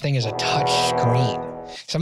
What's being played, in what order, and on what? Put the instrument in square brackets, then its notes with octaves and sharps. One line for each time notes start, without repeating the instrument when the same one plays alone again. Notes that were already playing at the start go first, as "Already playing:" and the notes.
[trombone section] G#1 E2 B2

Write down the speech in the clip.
thing as a touch screen some